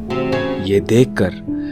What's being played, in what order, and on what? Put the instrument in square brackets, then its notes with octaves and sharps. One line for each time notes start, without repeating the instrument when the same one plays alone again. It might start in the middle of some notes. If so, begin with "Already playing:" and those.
Already playing: [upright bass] A3
[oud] C3 C4
C#3 C#4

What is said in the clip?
ये देखकर